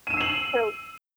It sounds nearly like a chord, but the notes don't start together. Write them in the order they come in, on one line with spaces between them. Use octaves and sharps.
D#7 E7 E6 C7 F#7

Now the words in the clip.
So,